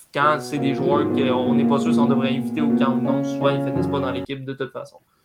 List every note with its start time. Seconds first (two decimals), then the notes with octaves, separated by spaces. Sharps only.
0.21 B2 B3
0.56 A#2 A#3
0.78 F3
0.85 F#3
0.92 G#2 G#3
1.10 B2 B3
1.27 B2 B3
1.46 A#2 A#3
1.64 A#3
1.75 G#3
1.86 A#2 A#3
1.98 B2 B3
2.59 A#3
2.69 B2 B3
3.05 C#3 C#4
3.40 C#3 C#4
3.75 F#2 F#3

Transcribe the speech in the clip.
Quand c'est des joueurs qu'on n'est pas sûr si on devrait inviter ou non, souvent ils finissent pas dans l'équipe de toute façon.